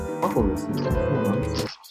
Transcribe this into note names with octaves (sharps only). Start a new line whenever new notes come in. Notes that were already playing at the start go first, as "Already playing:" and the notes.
Already playing: G3 A#3 B4
D#3
G2
G2
A3
F#3
A2 C5
B4
A2
G#3 B4
D#3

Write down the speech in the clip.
あとですね、そうなんですよ。